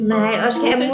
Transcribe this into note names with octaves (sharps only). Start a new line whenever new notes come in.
A4 C5 D6
E6
E4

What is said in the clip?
Né? Eu acho que Com é certeza.